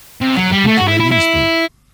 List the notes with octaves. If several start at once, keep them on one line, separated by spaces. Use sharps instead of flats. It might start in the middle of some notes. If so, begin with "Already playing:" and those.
C3
F#3
G3
A3
F#4
E4
E4
E4